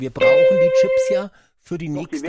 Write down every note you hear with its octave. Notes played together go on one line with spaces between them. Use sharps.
C5